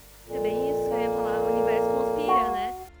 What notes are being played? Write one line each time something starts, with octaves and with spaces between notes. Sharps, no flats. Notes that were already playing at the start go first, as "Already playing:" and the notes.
F2 A#2
A#3
F#4